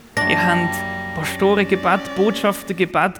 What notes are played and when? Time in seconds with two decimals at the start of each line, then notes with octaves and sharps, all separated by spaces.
0.17 F#2 G3 A#3 D4 A#6
1.26 C#4 D5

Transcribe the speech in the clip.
Ihr habt Pastorengebet, Botschaftergebet,